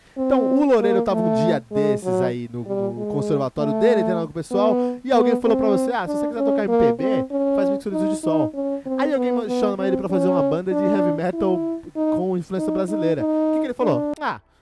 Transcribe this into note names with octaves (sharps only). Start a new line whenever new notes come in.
C4
A#3
A3
G#3
F#3
G3
G#3
A3
B3
B3
C4
D4
C#4
A#3
C4
C#4
D#4
D#4
C#4
C4
B3
B3
C4
C#4
D4
E4
D#4
D#4
D#4
D#4
D4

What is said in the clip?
Então, o Loureiro tava um dia desses aí no, no conservatório dele, treinando com o pessoal, e alguém falou pra você, ah, se você quiser tocar MPB, faz mixolídio de sol. Aí alguém chama ele pra fazer uma banda de heavy metal com influência brasileira. O que, que ele falou? Ah,